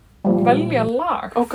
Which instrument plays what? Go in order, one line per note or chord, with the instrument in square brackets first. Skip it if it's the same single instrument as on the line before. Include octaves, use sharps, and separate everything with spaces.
[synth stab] A#2 F3 G3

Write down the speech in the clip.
velja lag Ok.